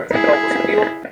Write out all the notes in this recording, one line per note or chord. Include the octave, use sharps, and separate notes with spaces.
E4 G#4